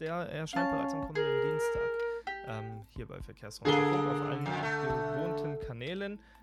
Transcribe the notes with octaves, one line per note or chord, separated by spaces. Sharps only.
C#4 F5 A5
G#4 A#4
G4
D3 A#3 G#4 A4 G7
F2
A3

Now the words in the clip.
Der erscheint bereits am kommenden Dienstag ähm, hier bei Verkehrsrundschau Funk auf allen gewohnten Kanälen.